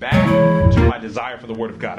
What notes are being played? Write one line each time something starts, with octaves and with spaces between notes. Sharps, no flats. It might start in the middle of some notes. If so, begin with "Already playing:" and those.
C3 F#3 G#3 A#3 C#5
E3 E4
G#1 F2 A#2
D#1 G3 A#3 F4